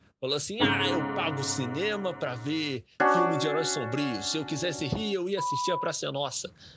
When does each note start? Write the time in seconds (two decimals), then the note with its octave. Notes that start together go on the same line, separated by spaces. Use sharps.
0.60 B1 G#2 C#3
3.00 C#4 D4 F#4
5.37 B5